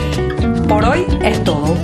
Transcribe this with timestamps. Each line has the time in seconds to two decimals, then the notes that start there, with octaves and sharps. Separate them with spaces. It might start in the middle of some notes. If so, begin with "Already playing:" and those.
Already playing: B4
0.18 F#4
0.43 A#3
0.69 D4
0.95 B4
1.21 F#4